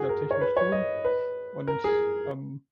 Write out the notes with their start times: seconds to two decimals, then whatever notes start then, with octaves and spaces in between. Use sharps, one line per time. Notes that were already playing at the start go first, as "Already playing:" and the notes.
Already playing: F#4 G#4
0.09 A#4
0.31 C#5
0.41 B4
0.57 C#5
0.72 D#5
1.05 B4
1.67 A#4
1.84 G#4